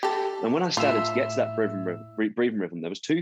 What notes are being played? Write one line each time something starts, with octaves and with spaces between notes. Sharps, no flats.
G4 A4
A2 F4 E5 E6